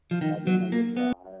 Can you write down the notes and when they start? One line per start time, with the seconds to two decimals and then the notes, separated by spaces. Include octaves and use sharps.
0.11 F3
0.21 D#3
0.47 F#3
0.72 A#3
0.97 B3